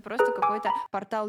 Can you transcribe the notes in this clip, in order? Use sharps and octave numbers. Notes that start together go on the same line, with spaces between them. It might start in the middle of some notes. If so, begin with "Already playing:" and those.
G#4 B4 A#5 F#6
G#5 D6 E6
A#5 B5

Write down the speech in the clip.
просто какой-то портал